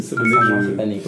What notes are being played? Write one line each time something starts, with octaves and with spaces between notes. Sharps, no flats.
F6
C#7
E6
G6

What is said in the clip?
Ça veut dire que je